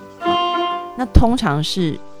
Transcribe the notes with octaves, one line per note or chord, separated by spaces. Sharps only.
F4